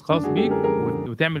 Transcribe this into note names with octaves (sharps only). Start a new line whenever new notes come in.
F#2 D4
F#2 F#4 G#4
G4 A4
D3 G#4 A#4
F3 G#4 A#4
D3